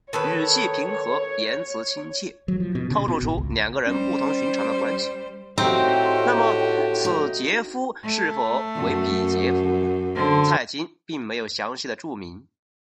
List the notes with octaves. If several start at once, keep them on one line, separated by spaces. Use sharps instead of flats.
D#3 A4 B4 C#5
F#3
F3
B2
C#3
B2
G#1
C#2
G3 C#4 C5
A2 C4 D#4 F#4 G4
D#4
A3
F#2
D3 C5